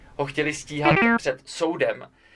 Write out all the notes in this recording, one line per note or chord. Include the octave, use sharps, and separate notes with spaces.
E4
D#3
G4
A#3